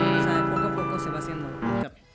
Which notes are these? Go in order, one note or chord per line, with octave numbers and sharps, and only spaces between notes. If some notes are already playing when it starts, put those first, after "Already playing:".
Already playing: C#3 E3 G3 E6
F#6
E6
E6
D6
A#2 G3